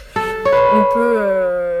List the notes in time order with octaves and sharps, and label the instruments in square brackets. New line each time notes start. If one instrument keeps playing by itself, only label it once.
[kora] A4
C#5
B4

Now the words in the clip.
on peut,